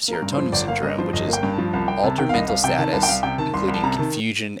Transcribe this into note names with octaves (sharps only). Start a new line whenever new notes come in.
A#3 A#4
G2
C5
F3
G1 D5
A#3 F5
G2 D#5
F3 C5
G1 D#5
A#3
G5
G2
A5
F3
C2 A5
C2 G5
C3 A5
D#3 G5
F5
C2 D#5
C2 F5
C3 G5
D#3 A5
C2 A5
G5
C2 F5
C3 G5
D#3 A5
C2 C6
C2
A5
C3 A#5
A5
D#3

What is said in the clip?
serotonin syndrome, which is altered mental status, including confusion,